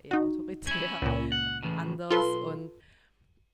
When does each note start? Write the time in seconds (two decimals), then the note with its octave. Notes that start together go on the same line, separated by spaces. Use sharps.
0.11 D#4 F#4
0.67 C#4 E4 G#6
1.02 C#2 A#2
1.32 F#5
1.63 A2 C#3 E3
2.11 B1 F4 A4 B4 C6